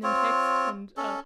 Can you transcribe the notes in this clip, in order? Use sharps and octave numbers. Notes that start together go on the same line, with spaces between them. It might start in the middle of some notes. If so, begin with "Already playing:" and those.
C4 F4 C#5
C#4 A4